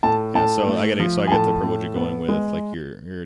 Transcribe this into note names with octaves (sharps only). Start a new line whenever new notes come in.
A2 A5
A2 A5
A3
F3
G#5
A2 A5
A2
B3
G#3